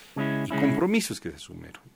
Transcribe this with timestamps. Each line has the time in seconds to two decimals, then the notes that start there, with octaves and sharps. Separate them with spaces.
0.16 C#3 G#3 C#4 E4
0.51 C#3 G#3 C#4 E4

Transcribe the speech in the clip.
y compromisos que se asumieron.